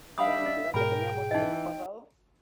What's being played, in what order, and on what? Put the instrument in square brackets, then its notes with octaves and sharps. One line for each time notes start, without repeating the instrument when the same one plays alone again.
[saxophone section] G3 D4 [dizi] E5 [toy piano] F5 B5 D#6
[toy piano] D#5
[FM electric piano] G#2 B2 G#4 [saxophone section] A#4 [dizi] G5 [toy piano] B5
[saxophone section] E3 [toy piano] D#4 D#5